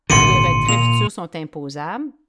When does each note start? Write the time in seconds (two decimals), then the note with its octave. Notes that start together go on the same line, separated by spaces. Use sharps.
0.10 G#1 A#2 D3 C6 C#7 D#7
0.69 A#2 F7